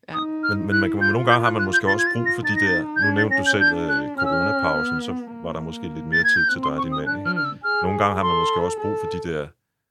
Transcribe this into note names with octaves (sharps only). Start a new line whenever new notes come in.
D#4 D#6
F6
E4 F#6
F4 G6
G6
F#6
F#6
G6
F4 A6
G#6
A6
F4
A#6
D#4 A6
A#6
A6
G6
D4 G#6
A6
C#4 A#6
G6
D4 G6
F#6
C#4 F6
E6
F6
B3
A#3
A6
G#6
G6
C4 F#6
C6
C#6
D#6
D4 F#6
F6
F6
E6
G#4 F6
A4 C6
A4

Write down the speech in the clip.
Ja. Men, men man, nogle gange har man måske også brug for de der... Nu nævnte du selv øh, coronapausen, så var der måske lidt mere tid til dig og din mand. Ikke? Mm. Nogle gange har man måske også brug for de der